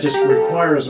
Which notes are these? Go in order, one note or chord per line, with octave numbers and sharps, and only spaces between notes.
A#5
G4
F5
A4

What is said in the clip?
just requires